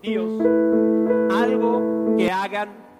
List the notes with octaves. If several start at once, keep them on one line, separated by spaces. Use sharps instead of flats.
A3
E4 B4
A3
E4 B4
A3
E4 B4
A3